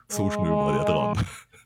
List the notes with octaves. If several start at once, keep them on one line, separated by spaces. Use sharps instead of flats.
G#3
G#3
G#3